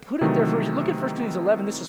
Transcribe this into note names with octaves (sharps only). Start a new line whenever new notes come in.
C3 D#3 E3 F#3 A3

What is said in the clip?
put it there for a reason. Look at 1 Corinthians 11. This is